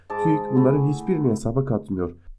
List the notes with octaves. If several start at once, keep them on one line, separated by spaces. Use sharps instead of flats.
G#2 G#3 A5 D6
A3 E4 F#4 G#5